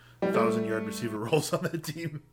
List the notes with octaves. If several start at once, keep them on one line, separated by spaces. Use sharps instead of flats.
G3
A3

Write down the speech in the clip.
thousand yard receiver roles on that team.